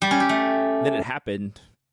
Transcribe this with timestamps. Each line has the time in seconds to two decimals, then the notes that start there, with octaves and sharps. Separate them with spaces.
0.02 G3
0.11 C#4
0.20 G4
0.29 A3